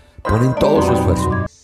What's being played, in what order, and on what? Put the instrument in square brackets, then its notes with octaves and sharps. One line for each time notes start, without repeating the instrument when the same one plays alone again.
[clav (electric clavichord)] A2 D#3 C5 [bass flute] D#5 [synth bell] B5 [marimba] C6
[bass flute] G#3 [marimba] B3 [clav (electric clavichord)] D4 [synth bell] G4 D5
[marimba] F2 B2 [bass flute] F#3 [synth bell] C4 D#4 [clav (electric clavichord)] B4 C5 A#5
[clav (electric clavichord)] E2 B4 G5
[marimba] G2 C6 [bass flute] F#3
[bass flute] D#5 [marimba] D6 G#6